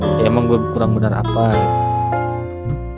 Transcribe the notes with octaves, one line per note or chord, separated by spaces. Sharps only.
D#2 C#3 D4 F#4
A#2 F#3
E4 G#4
A4 G#5 C6
A#2 D3